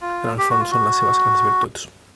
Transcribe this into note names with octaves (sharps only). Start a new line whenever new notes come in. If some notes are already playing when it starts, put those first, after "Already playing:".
Already playing: F4
G4
F#4
F4
F#4